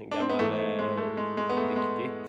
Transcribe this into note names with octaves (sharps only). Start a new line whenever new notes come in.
D4
C4
B3
G#2 E3 A3
A3
G#3
A3
G#3
G#3
B3
A3
G#3